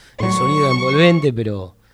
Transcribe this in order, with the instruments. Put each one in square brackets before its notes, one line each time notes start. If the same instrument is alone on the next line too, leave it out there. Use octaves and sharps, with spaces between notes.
[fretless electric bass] A2 F#3 [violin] C#6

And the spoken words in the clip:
el sonido envolvente, pero